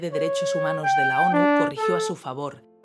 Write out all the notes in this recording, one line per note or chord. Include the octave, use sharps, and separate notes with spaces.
C#5
G5
D4
A4